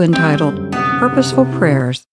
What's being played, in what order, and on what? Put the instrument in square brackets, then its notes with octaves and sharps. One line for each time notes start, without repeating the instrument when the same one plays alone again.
[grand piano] G3 [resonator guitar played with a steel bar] C4
[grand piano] D3
F#2
[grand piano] C3 [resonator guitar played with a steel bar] B3
[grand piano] C3
C3
C3
E4